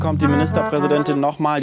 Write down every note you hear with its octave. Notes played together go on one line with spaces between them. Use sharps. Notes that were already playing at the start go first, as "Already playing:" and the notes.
Already playing: F#2 C#3 E3
C#4
B3
A3
F#3
A3
F#3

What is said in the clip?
kommt die Ministerpräsidentin nochmal.